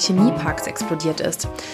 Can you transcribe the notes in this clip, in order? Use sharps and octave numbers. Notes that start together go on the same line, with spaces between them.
D#3 F3 E4 G#4 C#5 E5
D3 E3